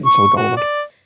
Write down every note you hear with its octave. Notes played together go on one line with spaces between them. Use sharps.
C#6
F#4
D5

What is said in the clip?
zurückerobert.